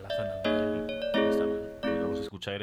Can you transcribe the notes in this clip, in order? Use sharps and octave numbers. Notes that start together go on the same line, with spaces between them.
D5 E5
A#3 D#4 G#4 C#5 D#5
C#5
D5
A3 C4 E4 G#4 C#5 D#5
A3 C4 E4 G#4 D5